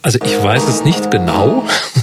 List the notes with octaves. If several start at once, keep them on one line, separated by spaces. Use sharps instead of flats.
G#2 D#3
E3 A3 D#4
G#2
E3 A3 D#4